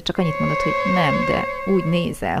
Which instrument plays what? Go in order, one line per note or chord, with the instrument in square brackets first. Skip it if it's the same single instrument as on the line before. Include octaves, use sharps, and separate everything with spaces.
[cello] C5 C#5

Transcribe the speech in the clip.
csak annyit mondott, hogy nem, de úgy nézel,